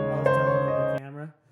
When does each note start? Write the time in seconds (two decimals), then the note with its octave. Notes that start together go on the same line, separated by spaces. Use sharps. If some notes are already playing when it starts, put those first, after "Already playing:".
Already playing: D#2 C#3 G#3 C#4 C#5
0.26 C5
0.47 C#5
0.68 D#5